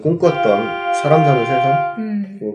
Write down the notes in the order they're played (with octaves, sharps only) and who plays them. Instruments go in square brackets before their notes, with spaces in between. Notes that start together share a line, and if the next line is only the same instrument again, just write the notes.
[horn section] F4 G4 F5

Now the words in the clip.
꿈꿨던 사람 사는 세상? 음, 뭐